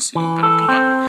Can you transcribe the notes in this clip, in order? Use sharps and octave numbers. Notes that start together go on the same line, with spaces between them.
E3
A4
C4